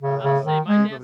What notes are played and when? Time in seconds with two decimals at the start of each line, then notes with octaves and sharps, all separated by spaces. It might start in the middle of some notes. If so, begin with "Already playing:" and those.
0.01 C#3
0.23 C#3
0.45 D#3
0.68 G#3